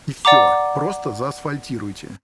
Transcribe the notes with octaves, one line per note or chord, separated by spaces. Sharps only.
D5 F#5 A#5 D6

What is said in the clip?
И все. Просто заасфальтируйте.